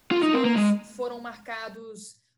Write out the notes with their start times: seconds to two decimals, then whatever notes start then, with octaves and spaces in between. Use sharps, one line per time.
0.11 F4
0.23 D#4
0.34 C4
0.45 A#3
0.56 G#3